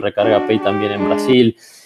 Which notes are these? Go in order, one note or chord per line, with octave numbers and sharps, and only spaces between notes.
D4 F#4
G4
G#3 D4